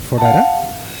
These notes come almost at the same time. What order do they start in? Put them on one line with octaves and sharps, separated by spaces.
A5 F#5 F5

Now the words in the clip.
for dere?